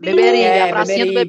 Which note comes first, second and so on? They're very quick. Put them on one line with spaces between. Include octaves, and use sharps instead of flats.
F#4 A#4 G5 F5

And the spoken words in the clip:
Beberibe, É, a pracinha do Beberibe.